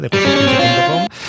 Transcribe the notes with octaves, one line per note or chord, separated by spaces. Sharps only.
G3
C#4
C#4
C4
F4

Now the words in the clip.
de cursos15.com,